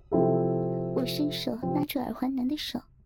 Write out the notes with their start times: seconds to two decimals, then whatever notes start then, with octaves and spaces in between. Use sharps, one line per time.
0.11 C3 F3 C4 E4 A4
1.63 C3 F3 C4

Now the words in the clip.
我伸手拉住耳环男的手，